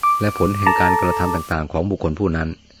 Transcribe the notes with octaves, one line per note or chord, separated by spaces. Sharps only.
D6
A4 A5 A#5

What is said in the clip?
และผลแห่งการกระทำต่างๆ ของบุคคลผู้นั้น